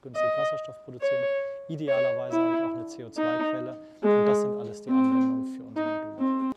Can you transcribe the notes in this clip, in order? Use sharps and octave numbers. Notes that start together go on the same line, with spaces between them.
D#5
C#5
C#5
E4
D#4
G#3
C4
D#4
C4